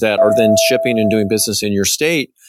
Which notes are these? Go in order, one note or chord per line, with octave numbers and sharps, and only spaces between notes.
E5